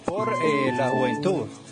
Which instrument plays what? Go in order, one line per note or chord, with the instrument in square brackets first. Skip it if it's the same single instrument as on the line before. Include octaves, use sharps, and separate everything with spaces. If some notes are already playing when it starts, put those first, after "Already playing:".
[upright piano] B2 [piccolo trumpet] C6
[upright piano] A3 D4 A4
[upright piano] B2 [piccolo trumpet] A5
[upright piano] A3 D4 A4
D3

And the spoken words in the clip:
por eh, la juventud,